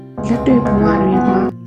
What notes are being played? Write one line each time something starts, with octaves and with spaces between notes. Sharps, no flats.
C#2
C#2
C#2
C#2
E3
C#2
B3
F#4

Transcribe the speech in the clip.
လက်တွေ့ဘဝတွေမှာ